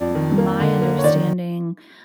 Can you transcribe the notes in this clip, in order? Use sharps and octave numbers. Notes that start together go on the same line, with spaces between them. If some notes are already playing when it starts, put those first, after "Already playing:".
Already playing: F2 D5
D#3
A#3
D3
A#3
C#5
D#3 D5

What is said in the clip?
my understanding